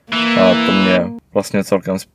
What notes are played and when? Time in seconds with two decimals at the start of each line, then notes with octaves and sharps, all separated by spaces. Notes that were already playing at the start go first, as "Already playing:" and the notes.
0.13 E3 A#3